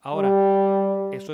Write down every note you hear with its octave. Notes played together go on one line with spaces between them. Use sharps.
G3